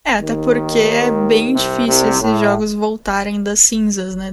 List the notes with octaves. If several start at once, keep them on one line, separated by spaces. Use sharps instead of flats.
D#2 D#3
C2 C3
C2 C3
A2